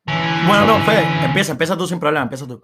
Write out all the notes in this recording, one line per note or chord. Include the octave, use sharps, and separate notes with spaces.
D3 E3 C#4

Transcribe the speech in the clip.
bueno, no, Fede, empieza, empieza tú sin problema, empieza tú.